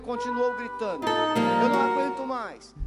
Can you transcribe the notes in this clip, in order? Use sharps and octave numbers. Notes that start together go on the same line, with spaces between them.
B4
D#4 F4 A4
F3 G3 A#3 A#4
F#4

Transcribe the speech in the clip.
continuou gritando: Eu não aguento mais,